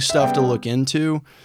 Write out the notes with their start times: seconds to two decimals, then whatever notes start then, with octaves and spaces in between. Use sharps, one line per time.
0.10 E5
0.19 C#3 G3 B3 G5